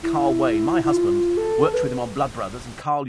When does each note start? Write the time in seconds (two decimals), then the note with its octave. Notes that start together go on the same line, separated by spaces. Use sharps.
0.03 E4
0.84 E4
0.93 F4
1.37 A4
1.74 B4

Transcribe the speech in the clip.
Carl Wayne? My husband worked with him on Blood Brothers, and Carl